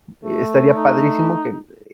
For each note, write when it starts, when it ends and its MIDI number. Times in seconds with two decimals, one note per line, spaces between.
0.25 1.43 57
0.73 1.63 63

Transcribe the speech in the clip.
estaría padrísimo que